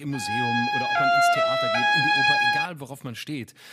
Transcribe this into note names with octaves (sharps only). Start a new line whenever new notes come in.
G#5
F5
E5
G#5